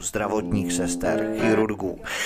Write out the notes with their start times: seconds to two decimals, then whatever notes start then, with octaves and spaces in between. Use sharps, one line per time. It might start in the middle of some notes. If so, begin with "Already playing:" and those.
0.23 A2
0.39 F2
1.04 A2 G#3
1.39 F#3 G3 E4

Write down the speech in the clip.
zdravotních sester, chirurgů,